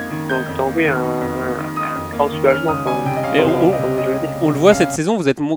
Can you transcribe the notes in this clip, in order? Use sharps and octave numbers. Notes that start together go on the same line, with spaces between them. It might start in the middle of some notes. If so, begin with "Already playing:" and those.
Already playing: F2 A#3 D#4 G#6
D#3
D#4 G6
F2
A#3
D#3
D#4
F2
A#3
D#3
D#4 D#6
F2
A#3
D#3
C#4 F6
C#2 D#6
G3 G#5
C3 G5
D#5
C#4 F5
C#2
F5
G3
D#5
C3
C#4 D#5
C#2
G3
C3
C#4 F5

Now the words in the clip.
Donc, donc oui, un, un, un grand soulagement, comme, Et comme, on- comme je le dis. On le voit cette saison, vous êtes